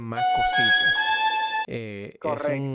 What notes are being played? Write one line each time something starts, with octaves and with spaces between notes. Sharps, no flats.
F#5
G#6
A5